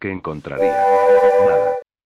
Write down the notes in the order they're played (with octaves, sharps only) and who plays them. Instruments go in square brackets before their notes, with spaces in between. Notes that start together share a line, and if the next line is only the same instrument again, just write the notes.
[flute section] B4 D5 G5